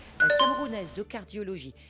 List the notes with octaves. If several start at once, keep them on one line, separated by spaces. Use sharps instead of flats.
F#6
D5
C6